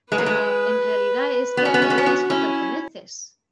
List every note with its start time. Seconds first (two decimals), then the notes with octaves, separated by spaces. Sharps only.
0.12 G#3 B4
0.18 F#3
0.26 G#3
1.57 B3 F#4
1.65 C#4
1.74 B3
1.82 C#4
1.90 B3
1.98 C#4
2.06 B3
2.30 C#4 E4